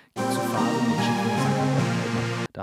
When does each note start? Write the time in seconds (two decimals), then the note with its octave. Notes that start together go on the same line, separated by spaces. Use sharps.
0.16 A#2 G3 C4 G5
0.57 D#3 A#3 A#5
0.98 A#2 G3 A#3 G#5
1.37 C#3 G#3 C4
1.78 A#2 F3 A#3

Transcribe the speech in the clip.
gibt es so Phasen in der Geschichte, wo man sagen kann, doch, guck mal, da